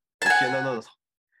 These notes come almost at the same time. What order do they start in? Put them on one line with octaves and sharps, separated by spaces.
A5 G#5 F#5